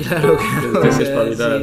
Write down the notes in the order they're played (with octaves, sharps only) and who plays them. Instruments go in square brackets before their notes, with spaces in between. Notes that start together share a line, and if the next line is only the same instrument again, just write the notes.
[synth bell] G#4 [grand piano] A4
[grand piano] C#6 C#7
D3 A#3 C4